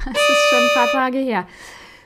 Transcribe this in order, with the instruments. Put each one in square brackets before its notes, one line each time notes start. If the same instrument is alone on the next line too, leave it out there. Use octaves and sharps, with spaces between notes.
[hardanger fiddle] D5 D#6